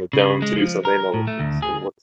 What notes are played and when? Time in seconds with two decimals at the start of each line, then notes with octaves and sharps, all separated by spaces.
0.13 C#3
0.42 G#3
0.58 F3
0.85 A#4
1.14 A2
1.27 A3
1.39 D2
1.62 G#4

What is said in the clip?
the dome too, so they know what it's, what